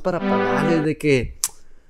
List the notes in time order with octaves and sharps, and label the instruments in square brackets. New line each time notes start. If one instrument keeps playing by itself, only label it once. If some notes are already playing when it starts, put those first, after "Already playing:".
[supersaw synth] G3 B3